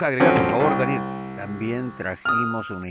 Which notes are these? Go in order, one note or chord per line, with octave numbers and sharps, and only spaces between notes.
D3 F3 F#3 C4 C#4
C2 G5
D#6 F6